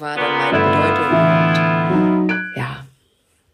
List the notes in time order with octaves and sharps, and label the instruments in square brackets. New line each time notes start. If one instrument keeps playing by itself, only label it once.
[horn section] A#2 B3
[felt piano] G1 A3 D5 [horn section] B3 E4 F4
[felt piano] A2 D3 E3
F#3 D#4
F#6 G#6 D7